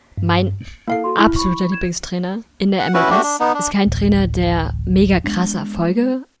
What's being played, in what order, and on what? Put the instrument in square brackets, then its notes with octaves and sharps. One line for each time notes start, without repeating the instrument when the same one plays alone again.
[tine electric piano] G2
[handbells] A#3 F5 C7 [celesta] E4 A4
[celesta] F#4 A4 C6
[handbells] E4 [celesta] F6
[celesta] B5 C#6
G#6 E7
[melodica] F#5
C#4 E4 F#4 B4
A3 D4 F#4 G4
D4
B3 D#4
D4
[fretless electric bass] D1 A1
G#3 A3 B3 D4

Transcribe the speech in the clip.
Mein absoluter Lieblingstrainer in der MLS ist kein Trainer, der mega krasse Erfolge